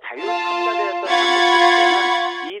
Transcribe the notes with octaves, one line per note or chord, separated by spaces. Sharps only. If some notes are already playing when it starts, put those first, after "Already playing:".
F4 A5
F4 F#5 B5 C#6 G#6 A6